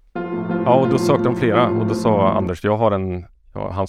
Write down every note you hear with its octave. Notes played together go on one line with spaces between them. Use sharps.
F3 F4
A2
F3 F4
A2
F3 F4
A2
F3
A2
F3 F4
A2
F3
A2
F3